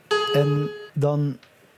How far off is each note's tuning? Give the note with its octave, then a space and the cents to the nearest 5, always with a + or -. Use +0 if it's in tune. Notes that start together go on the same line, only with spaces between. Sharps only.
G#4 +15